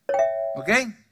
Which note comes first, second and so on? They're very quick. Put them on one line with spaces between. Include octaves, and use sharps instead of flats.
C#5 G5 E5